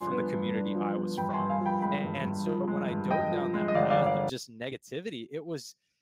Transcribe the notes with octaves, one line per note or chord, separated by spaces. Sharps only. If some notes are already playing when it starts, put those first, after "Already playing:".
Already playing: G2 F3 D4 G#5 C6
B3
G2
D4
F3
B3
G2 G5 B5
G#5 C6
G2
F5 G#5
F3
G5 B5
G#3 G5 B5
G2
G2
F3
G#3
G2
G2 D#5 G5
F3
G#3
D#5
G1 D5 F5
D5 F5
G1
D5 F5